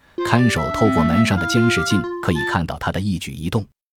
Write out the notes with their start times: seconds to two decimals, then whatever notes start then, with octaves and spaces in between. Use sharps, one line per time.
0.18 F4 C5
0.39 G4 D5
0.57 E5
0.71 D4
0.85 C4
0.98 A#3
1.10 A#3
1.25 A3
1.37 E4 F5
1.57 F4
1.77 G4
1.91 F4
2.04 F4
2.36 A5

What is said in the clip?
看守透过门上的监视镜可以看到他的一举一动，